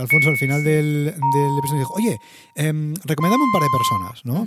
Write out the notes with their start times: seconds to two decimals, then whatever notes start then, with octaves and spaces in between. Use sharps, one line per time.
0.10 C#7
1.22 A#5
3.21 C6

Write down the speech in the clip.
Alfonso al final del, del episodio dijo, oye, em, recomendame un par de personas, ¿no?